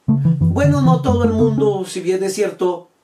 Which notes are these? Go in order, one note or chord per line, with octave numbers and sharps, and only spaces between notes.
C#3 A3
E3
F#2 E3
D3
C#3
E3
F#2 G#3
A3
C#3 B3
C#4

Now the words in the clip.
Bueno, no todo el mundo, si bien es cierto,